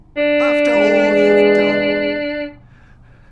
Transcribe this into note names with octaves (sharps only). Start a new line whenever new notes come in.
D4
E2 G#3